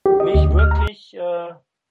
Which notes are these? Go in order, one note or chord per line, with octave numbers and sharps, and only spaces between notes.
G4
D#5
D2
F6
A#5